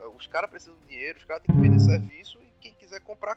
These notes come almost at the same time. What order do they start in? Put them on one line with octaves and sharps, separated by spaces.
E3 C#3 G3 G#2